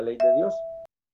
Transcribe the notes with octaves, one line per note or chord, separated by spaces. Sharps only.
E5